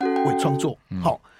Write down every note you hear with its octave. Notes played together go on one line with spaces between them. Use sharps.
C#4 F#4 A4 F#5
G5